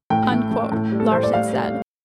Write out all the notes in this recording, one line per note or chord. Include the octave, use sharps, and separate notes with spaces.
A2 G5
A3
A3
A2
G3
A4
A2 C5
D5
G3 F5
G3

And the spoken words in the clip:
Unquote, Larson said.